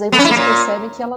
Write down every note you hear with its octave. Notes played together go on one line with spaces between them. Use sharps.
B3
C#4
E4
A#3
A#2